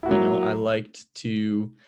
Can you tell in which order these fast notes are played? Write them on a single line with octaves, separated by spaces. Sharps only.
E4 F#4 A#3 F#3